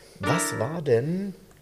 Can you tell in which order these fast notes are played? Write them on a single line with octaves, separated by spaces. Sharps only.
D4 A#4 E4